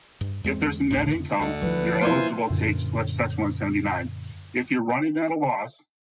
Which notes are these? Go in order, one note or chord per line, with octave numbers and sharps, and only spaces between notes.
G2
E2 G#3 C4
A1 D2 A2
F2
D2 D3 D#5 C#7
E3 F3 B4
A#3 E4 F4 C5 G#5
F#2 A#2 D3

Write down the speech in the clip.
if there's a net income, you're eligible to take Section 179. If you're running at a loss,